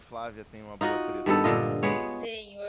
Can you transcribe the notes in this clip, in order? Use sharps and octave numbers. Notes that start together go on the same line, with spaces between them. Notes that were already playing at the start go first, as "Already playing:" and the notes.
D#4 F4 F#4 D#5
G2 D#3 B3 A4
A#2 D3 F4 D#5
G#3 B3 C#5